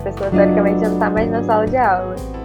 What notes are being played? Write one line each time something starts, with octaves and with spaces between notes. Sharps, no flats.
F#3 D4 F4 D#5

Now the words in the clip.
pessoa teoricamente já não tá mais na sala de aula.